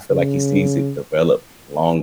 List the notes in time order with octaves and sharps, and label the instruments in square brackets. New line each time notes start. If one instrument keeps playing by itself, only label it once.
[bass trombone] C#3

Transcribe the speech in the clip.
feel like he sees it develop long